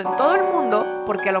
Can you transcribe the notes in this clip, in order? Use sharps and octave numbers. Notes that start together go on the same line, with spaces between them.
F#3 B3 D4 A5
G#5
G5
G#5
F#5
F#5
G5
G#5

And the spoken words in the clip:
en todo el mundo, porque a lo